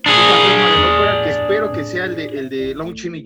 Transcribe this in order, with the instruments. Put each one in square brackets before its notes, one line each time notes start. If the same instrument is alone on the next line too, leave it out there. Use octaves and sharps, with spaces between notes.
[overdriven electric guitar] D4 G#4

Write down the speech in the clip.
un fantasma de la ópera, que espero que sea el de, el de Lon Chaney